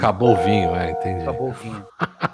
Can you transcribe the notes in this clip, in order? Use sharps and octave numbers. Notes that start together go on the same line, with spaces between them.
A#4 F5 F#5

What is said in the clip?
Acabou o vinho, é, entendi. Acabou o vinho.